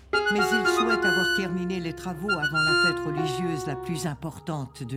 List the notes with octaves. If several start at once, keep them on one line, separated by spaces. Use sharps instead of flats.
G#4 F6
F#6
F#4 F6
F#6
F4 F6
D#6
F6
F#6
F6
F#6
F6
F4
F#4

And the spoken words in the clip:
mais ils souhaitent avoir terminé les travaux avant la fête religieuse la plus importante de